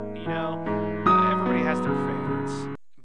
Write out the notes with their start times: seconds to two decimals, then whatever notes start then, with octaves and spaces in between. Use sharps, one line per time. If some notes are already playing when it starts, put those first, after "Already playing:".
Already playing: G#2 A#3
0.26 E3
0.66 G#2
1.06 F#3 D#6
1.46 B3
1.87 C#3
2.27 C#3